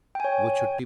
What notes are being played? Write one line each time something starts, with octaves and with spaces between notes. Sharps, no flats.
C#5 G5 G#5